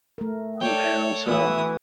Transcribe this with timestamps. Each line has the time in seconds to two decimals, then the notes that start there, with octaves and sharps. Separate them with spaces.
0.18 A3 A#4
0.61 A4 C#5 D5 G5
1.28 E3 A3 B3 E4 F#4 D#6